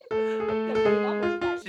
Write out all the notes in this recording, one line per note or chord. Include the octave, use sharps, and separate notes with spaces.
A3 A4
G#4
A3 A4
A4
G#3 G#4
F4
F4